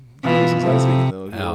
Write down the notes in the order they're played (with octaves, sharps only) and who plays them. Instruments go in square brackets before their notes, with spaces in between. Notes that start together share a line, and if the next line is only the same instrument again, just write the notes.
[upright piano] B2 B3 F4 [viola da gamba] E3
[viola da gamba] C3 [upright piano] F3 A3 E4